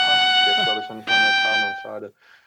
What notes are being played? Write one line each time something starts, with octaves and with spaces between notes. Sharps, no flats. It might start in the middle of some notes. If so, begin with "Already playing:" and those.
Already playing: F#5
G5